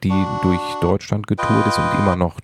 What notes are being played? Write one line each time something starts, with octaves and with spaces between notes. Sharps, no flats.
D4 F#4
F4 B4 D#5 G5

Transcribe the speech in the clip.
die durch Deutschland getourt ist und immer noch